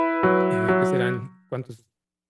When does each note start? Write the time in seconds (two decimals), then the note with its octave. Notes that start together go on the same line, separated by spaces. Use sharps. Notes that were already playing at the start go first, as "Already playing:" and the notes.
Already playing: E4 B4
0.23 F#3
0.68 F#3